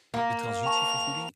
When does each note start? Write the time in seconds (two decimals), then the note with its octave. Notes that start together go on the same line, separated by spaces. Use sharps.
0.14 A#3
0.65 G5 A5 C#6 F7